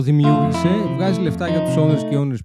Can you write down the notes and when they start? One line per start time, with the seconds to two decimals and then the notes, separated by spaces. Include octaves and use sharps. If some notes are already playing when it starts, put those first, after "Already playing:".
0.24 A3 F4
0.44 F2
0.54 E4
0.64 F3
0.86 C3
1.06 A3
1.26 F2
1.47 F3 D#4
1.68 C3
1.89 A3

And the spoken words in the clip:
δημιούργησε, βγάζει λεφτά για τους owners και οι owners